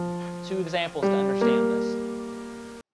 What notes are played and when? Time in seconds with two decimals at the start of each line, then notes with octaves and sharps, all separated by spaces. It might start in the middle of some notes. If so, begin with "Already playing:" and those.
Already playing: F3
1.02 G3
1.41 A#3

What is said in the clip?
Two examples to understand this.